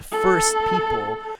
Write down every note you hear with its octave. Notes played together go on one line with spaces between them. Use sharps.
A4